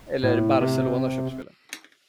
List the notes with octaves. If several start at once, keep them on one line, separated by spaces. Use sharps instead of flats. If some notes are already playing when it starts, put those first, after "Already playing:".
A2
C3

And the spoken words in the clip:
Eller Barcelona köper spelare.